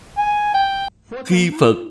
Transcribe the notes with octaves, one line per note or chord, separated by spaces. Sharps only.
G#5
G5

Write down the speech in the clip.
Khi Phật